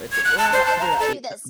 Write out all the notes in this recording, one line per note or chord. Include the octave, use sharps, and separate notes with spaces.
G#6
F#6
A5
C5
A5
A#5
A4